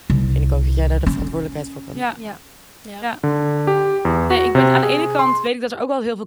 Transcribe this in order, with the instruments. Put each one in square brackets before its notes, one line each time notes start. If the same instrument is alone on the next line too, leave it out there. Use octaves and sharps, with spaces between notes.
[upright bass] C2
C#4
[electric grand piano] D3
G4
E2
F#4
C3
G#4
C6